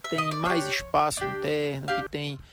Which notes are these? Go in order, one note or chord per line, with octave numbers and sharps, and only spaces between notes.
E5
D#5
D5
D4 G4 C#5
D4 G4
D4 G4 F5